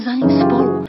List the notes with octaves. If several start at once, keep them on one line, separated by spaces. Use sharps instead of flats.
F#2 C#3 E3 C#4 D#4
F4 G4
F#4 G#4